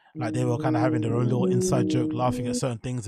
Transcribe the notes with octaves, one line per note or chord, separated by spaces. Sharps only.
D#3
D#3
C#2
F#3
D#3
B3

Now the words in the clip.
like they were kind of having their own little inside joke, laughing at certain things,